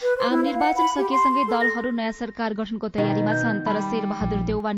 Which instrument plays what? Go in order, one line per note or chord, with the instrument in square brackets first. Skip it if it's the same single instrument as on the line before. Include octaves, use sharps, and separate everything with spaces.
[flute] B4
C5
E4
F5
F#5
B5
G4
C6
C6
A4
A#6
[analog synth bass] B2 [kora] D#3
[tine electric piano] G6
[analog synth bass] G3 [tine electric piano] B5
[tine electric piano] A#1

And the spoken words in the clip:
आम निर्वाचन सकिएसँगै दलहरू नयाँ सरकार गठनको तयारीमा छन् तर शेरबहादुर देउवा